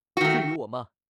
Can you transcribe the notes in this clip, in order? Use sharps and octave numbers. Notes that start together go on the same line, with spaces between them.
D#3 A3 F#4